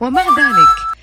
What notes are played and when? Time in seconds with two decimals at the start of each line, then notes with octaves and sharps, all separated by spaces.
0.15 F#5
0.26 D6
0.38 G#6
0.49 E6